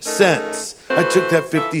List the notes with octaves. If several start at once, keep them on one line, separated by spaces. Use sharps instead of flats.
A3 C#4 D#4 A#4
E3 A3 F#4 B4 C5
E3 F4 A4 E5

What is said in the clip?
cents. I took that 50